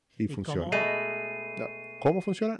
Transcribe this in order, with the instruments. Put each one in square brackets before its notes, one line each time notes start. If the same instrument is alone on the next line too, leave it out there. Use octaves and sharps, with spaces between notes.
[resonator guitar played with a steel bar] B2 G#3 A3 [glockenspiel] C7 D#7